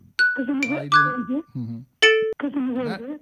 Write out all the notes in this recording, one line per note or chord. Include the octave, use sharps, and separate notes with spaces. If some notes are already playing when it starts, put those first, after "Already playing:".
F#6
D7
D6 F#6 G#6
A4 A6 C#7 D7 E7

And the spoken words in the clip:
Kızımız Ailen- öldü. Hı hı. Kızımız öldü.